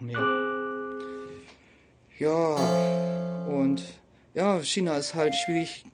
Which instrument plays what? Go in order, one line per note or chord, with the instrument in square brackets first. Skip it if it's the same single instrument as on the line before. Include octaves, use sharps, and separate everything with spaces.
[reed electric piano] C4 G#4 D6 F#6
[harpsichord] F3 C#4 A4 E5
[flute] D5
F5